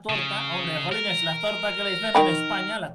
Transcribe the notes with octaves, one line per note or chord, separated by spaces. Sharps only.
C#3
A#4
D#3 G5 B5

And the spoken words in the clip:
torta, hombre, jolines, la torta que le dicen en España, la